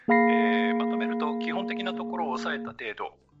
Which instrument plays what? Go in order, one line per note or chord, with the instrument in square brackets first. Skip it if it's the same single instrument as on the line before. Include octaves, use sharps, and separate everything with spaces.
[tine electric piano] A#3 G#4 F5 B5 A#6 C7